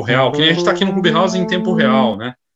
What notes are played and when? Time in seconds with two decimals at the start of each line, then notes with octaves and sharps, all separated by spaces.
0.09 C3
0.33 D3
0.40 D#3
0.48 D3
0.57 F3
0.81 G3
1.05 A3